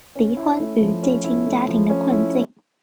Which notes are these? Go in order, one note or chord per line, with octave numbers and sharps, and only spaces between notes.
C#4
E4
A3
F3
C#4
E4
A3
F3
C#4
E4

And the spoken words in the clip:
离婚与继亲家庭的困境；